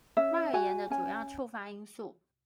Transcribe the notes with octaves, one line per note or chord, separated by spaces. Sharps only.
C#4 E5
F#4 G#5
C#4 G#5